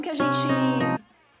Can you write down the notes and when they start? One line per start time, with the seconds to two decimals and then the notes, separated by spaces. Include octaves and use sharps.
0.20 C3 C#4
0.49 C4 D#4
0.80 F3 D#4